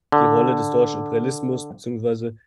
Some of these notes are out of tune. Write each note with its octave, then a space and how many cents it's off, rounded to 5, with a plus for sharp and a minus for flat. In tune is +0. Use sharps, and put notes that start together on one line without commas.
D3 +5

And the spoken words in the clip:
die Rolle des deutschen Imperialismus bzw.